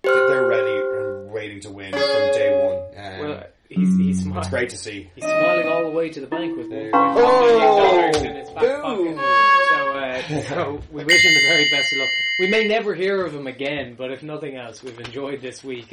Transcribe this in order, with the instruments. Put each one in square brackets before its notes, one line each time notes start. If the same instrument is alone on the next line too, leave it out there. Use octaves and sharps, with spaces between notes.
[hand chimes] G4 C5 F6
[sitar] C#4 G#4
[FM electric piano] F#2
[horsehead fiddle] D#5
[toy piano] E4
C#4 B4 F5 A#5 C6 C#6
A5 C6
B4 G5
A4 C#5 F#5
[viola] C#5
[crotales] A#6 C7 F#7